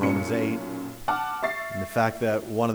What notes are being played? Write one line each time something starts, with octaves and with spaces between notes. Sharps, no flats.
B1 F#2 A#2 C#4 C#7
F#5 A5 D6 F6
E5 C#6 A6 C7